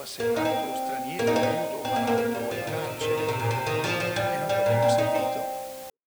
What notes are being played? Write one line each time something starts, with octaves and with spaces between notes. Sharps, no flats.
A#3
D#4
C4
A#3
D#4
C4
D#4
C4
A#3
A#3
A#3
G3
F3
D#3
C3
D#3
D#3
C3
A#2
C3
D#3
F3
F3
G3
G3
A#2
C4
D#4
C4